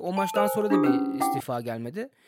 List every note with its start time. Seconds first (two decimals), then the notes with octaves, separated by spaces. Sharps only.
0.17 A5
0.34 A#4 C5 G#5
0.70 D4 E4 F4 G4 G#4 D#6
0.84 C#4 B4
1.20 E4 F#5 G5 D6